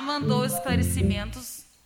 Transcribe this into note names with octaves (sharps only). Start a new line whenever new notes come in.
G#2 B2 D3 G#3 A3
C5 F5
F2 A2 C#3 F3 A3 C4
C#2 F#2 B2 F3 G3
A1